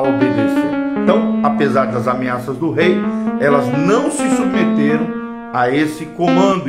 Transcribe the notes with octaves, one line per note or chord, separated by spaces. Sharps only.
C#4
D4
C#4
D4
C#4
G#3
A3
G#3
A3
A#3
B3
C#4
D4
C4
B3
C4
A3
A#3
C4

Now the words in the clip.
obedecer. Então, apesar das ameaças do rei, elas não se submeteram a esse comando